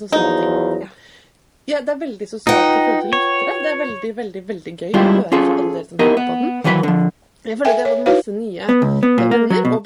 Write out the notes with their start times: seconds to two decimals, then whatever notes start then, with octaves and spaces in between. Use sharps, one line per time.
0.12 E2 F3 F#3 D#4
2.47 D#4 F4 B4 F#5 G5
3.13 C#5
4.94 G3 G#3 D4 E4 F4 G4
5.32 C#4 F4 G#4 A4
5.99 B3 D#4 E4 G4 A#4 D#5
6.17 B3
6.64 D#3 E3 F#3 B4 C#5 B5
6.83 D3 F3
7.65 A4 A#4 E5 G5 G#5
7.85 C#5
8.06 D#4 E4 F#4 B4 C#5 F5
8.69 B3
8.82 C#2
9.03 B3
9.18 A#2
9.31 A#3
9.50 F#3
9.65 B2